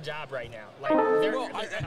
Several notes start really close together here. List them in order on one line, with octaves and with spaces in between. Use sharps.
D#5 D#4 C4 A4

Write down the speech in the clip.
job right now. Like they're. Well, I, they're.